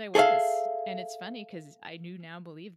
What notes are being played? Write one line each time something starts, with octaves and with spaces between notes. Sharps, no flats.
G#4 A4 C#5 E5 F5